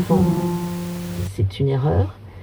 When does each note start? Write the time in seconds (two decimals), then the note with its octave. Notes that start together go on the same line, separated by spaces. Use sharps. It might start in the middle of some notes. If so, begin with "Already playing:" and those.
0.11 F#3
0.20 F3
0.29 E3
0.37 F3